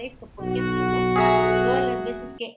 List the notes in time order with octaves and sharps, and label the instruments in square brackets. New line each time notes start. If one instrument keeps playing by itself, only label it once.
[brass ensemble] B1 F#4
[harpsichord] G#4 E5 A#5